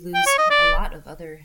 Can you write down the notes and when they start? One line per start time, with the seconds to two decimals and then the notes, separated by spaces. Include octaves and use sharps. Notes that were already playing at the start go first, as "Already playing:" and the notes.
0.15 G5
0.27 C#5
0.38 D#5
0.50 D5